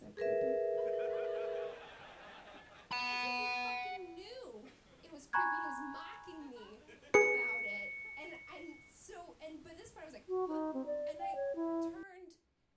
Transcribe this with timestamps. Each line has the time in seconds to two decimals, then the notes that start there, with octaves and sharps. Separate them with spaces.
0.17 G#4 A#4 B4 E5
2.92 F#5 B5
5.33 G#5 A#5 B5 C#6 F#6 G#6
7.14 G#4 B4 C#7
10.28 F#4
10.48 D#4
10.74 C4
10.86 D5
11.19 G5
11.35 C#5
11.55 E4